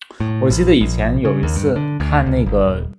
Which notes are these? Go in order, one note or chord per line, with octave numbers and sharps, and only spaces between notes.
A2
A#1
A#1
C#3
D#2
G2
D3
D2
C#2
G1
D#1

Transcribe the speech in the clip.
我记得以前有一次看那个